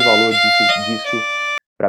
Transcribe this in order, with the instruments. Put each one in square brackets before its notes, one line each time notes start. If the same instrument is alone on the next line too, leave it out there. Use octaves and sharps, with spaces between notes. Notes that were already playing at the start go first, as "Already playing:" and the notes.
Already playing: [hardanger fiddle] F5
F5
D#5
D5